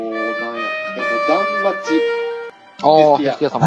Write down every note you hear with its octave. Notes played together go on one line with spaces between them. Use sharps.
D5
D#5
D5
A#4